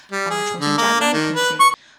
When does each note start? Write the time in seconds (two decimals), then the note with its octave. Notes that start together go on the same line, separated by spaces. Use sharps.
0.12 G3
0.30 G#4
0.60 D3
0.78 A#3
1.01 D4
1.14 D#3
1.35 B4
1.60 C#6